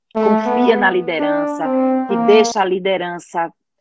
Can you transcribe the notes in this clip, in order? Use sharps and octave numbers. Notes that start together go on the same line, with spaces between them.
A3
B3
D4
C4
A#3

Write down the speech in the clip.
confia na liderança, que deixa a liderança